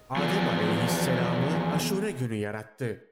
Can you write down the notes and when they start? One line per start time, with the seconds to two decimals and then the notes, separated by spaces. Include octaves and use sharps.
0.17 E2 F3